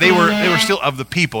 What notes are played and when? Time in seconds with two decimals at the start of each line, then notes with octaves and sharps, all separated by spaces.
0.04 A3
0.09 G#3
0.29 G#3
0.43 A#3
0.47 A3